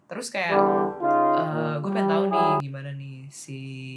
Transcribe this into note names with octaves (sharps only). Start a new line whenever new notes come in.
E2 D3 G3
C#3 D#4 F4
A#2
G3
F#3 G3 E4 G4 G#4